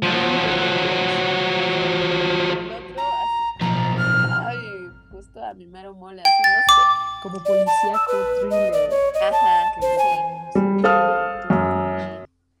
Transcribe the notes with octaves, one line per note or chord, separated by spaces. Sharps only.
F3 F#3
A#5
B1 F3 A#5
F6
G5
A6
D6
D5
A5
E6
B4
D#5
D5
C#5
D#5
A5
C5
G#5
G3
A4 C5 F5 D#6 F6
F#2